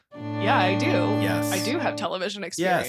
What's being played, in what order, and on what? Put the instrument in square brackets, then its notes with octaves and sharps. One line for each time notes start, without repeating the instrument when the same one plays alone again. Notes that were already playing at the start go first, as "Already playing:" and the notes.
[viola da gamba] A2 D4 D5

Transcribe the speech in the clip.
Yeah, I do. Yes. I do have television experience.